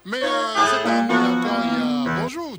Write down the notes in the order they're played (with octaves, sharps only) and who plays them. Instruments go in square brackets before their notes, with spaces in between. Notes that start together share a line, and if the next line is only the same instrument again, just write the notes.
[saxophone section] D#4 F4 C#5
[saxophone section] A2 G#4 [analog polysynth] A5 F#6 G6
[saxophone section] A#2 [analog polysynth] A#3
[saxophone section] F3 F#3 F#4 [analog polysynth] B3
[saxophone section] F#2 A#2 A#3
E2